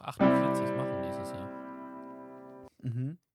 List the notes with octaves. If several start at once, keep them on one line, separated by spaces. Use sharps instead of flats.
C3 G3 C4 E4 G4